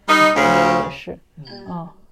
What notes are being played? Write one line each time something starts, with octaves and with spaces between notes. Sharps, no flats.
G3 D#4
D2 C#3